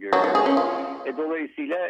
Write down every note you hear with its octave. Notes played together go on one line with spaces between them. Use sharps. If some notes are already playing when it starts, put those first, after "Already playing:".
F#3
F#3
G#4
C#4
F4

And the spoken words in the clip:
görüyoruz. Evet. E, dolayısıyla